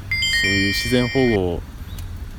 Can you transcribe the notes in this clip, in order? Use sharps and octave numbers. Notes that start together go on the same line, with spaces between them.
C7
G7
A#6
D7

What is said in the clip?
そういう自然保護